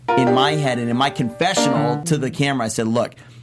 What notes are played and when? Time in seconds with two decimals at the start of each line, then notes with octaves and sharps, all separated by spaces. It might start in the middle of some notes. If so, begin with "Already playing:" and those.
0.08 F4 A#4
0.27 D4 G4
1.57 A#3 D4
1.75 D3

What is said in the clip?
in my head and in my confessional to the camera, I said, look,